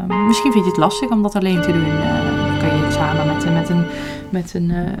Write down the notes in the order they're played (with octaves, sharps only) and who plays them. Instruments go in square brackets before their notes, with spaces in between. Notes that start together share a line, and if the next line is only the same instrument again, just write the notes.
[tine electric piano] G#4 A#5 C6
[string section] G1 D2 C3 D4 A4 F#6